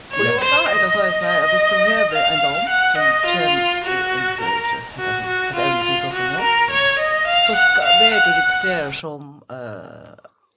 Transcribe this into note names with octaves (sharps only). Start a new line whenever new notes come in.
C#5
C5
D#5
D#5
F5
F#5
D#5
F4
F#4
A#4
F#4
F#4
F4
F4
F#4
A#4
C#5
D#5
F5
F#5
F5
F#5